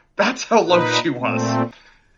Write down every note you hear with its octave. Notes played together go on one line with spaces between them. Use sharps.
A#2 D#4 B4
A#2 A3 C4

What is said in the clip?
That's how low she was.